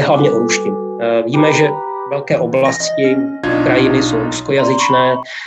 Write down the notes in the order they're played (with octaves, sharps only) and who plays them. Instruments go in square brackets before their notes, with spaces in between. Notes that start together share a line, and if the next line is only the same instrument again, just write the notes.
[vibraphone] G3 F#4 A4 B4 G#5 D6
[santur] G4 B4 A#5
[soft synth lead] E3
A#6
D#5
C#4
[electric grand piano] B1 D4 D#4 F4 G#6
[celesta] D5 A#5 C6
B5 C#6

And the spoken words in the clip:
hlavně o ruštinu. Víme, že velké oblasti Ukrajiny jsou ruskojazyčné,